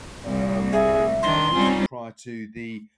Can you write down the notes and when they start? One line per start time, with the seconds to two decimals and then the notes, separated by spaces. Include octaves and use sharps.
0.25 C2
0.73 G#4 E5
1.23 D#3 D4 C6
1.54 G3 C4 C#4 D#4 F4 G#5